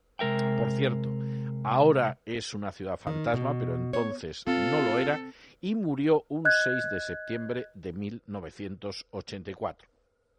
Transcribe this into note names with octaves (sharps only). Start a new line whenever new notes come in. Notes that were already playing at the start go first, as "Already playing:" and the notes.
C3 G#3 A#4 E5 G5
D#3
B2
C#5
C4 F4 A4
D#5 F#6 G#6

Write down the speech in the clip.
Por cierto, Ahora es una ciudad fantasma, pero entonces no lo era, y murió un 6 de septiembre de 1984.